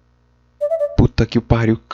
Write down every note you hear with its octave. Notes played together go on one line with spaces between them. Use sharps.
D5
E5
D5